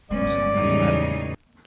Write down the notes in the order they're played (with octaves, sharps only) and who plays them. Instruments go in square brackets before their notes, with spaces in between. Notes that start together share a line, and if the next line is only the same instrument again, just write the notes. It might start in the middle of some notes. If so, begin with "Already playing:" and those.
[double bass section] G1 C3 B3 [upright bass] F#3 G#3 [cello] C#4 [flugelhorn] D5
[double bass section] E2 A2 G3 [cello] C#3 D#4